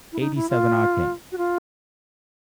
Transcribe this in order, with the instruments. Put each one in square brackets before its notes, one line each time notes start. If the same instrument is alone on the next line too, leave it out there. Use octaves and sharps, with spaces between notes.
[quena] E4
D#4
E4
F4
F#4
F4